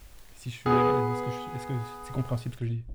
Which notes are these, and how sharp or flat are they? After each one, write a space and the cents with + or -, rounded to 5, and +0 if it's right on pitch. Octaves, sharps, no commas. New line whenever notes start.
B3 +0 G#4 +0 B4 -10